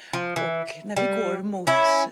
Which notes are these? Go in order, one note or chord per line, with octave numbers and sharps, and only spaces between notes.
F3
E3
G3
C#4 E4